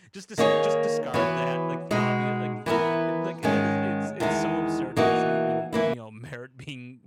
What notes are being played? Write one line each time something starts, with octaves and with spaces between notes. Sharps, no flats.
D#3 A#3 D#4 G#4 C#5
E3 B3 F#4 C#5
B2 G#3 D#4 F#4
E3 B3 E4 A#4
G#2 D#3 G#3 C#4
E2 D#3 G#3 D#4
E3 A#3 D#4 F#4
E3 A#3 E4